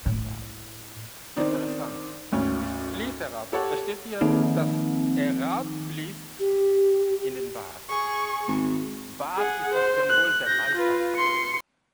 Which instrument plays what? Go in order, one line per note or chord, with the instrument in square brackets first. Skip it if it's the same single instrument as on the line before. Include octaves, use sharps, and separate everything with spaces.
[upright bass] A2
[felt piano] D#3 C4 D4 D#4
G#1 D2 C#4
G4 A4 C#5 F#5
[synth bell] D#3 F3 A#3 C4 D#4
[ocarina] G4
[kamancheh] G#4 C#6
[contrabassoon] G#1
[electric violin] G#4 F#5
C5
F#6
G6 A#6
F4 B4
C6 C#7